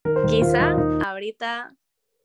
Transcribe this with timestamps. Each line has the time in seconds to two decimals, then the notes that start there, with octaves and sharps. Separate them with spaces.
0.05 D#3 A#4
0.16 C5
0.23 D#2 A#4
0.41 D#2 F4
0.60 D#2 D#4
0.77 D#2 D#4